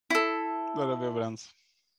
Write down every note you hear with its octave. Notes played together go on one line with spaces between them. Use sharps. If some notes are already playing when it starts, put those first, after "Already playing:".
E4 A4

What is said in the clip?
Där är vi överens.